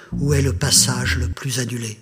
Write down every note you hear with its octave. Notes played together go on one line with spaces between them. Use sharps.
A1 F3 A#3 C#4
F2
F#2 F3 F#3 C4
A#2 F3 G3
D1 E2 C#4